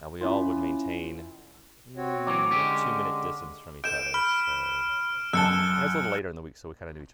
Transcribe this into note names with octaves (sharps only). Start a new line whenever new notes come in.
C#4 E4 F4
C4 F#4 C#5
E3 F#3 D6
D3 G#3 C#4 G4
G6 D7 E7
B5 F6
F#2 A5 E6 F#6 C#7 G7